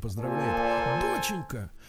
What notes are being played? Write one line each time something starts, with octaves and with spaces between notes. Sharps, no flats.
A#2 A4 C5 G#5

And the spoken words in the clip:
поздравляет. Доченька,